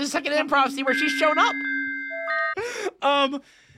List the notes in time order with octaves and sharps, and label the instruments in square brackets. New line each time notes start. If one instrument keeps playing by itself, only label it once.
[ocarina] C#4
[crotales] G6 G#6 C7
G6
[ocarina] E5
[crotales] D#6 G6 A#6